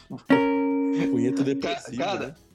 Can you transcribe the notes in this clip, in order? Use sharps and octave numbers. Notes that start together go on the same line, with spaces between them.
C#4 A#4